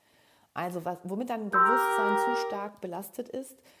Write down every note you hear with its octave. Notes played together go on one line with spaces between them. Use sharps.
G4 A#4 C6 E6 G6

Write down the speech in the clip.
Also was, womit dein Bewusstsein zu stark belastet ist,